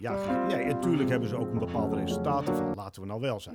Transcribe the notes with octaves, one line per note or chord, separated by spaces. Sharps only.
G3
C4 F4
G3
C4 F4
C3
F3 G#3 C4
C3
F3 G#3 C4
F2
C#3 F#3 A3 C#4
F2
C#3 F#3 A3 C#4
D3
F#3 A#3 D4 F#4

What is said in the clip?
ja, nee, natuurlijk hebben ze ook een bepaald resultaat ervan. Laten we nou wel zijn.